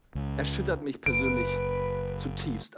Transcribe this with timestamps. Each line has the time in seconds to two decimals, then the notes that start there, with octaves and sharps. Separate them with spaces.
0.15 C#2
1.06 F#1 B4 D7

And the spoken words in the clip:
erschüttert mich persönlich zutiefst.